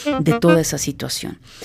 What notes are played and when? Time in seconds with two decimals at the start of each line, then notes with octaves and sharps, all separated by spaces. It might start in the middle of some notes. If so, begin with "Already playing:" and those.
0.06 D4
0.13 C4
0.31 A#3
0.48 D#4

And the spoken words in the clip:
de toda esa situación.